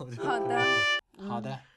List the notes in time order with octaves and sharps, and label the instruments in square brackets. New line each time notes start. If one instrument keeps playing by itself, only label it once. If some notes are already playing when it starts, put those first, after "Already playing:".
[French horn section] F3 E4 G4
[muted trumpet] D5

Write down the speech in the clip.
我觉得好的好的，